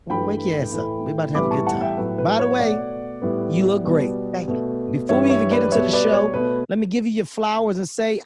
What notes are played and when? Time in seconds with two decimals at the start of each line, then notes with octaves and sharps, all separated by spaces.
0.10 G2 E3 A3 G5 B5
0.72 A2 E3 A3
1.35 A2 E3 G3 B3 B5 D6
1.51 A5 C#6
1.66 F#5 A5
1.81 E5 G5
1.97 A2 F#3 B3 B4
2.18 B4
2.39 C#5
2.60 B2 A3 D5 F#5
3.22 A2 G3 B3
3.85 B2 G3 B3
4.48 B2 A3
5.09 G2 E3 G3 C#5 E5
5.30 C#5 E5
5.51 B4 D5
5.72 B2 G3 B3 C#5 E5
5.93 B4 D5
6.13 C#5
6.34 B2 A3 B4